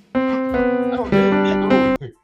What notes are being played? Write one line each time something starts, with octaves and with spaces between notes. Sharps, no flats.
C4
B3
G3
D4
C4